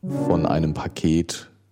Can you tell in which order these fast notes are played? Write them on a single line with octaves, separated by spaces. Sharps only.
F#3 C#3 C#4 D4 A#2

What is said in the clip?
von einem Paket,